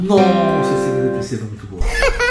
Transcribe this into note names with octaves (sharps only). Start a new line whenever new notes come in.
G3 C4 F4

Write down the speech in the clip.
Nossa, esse depressivo é muito boa.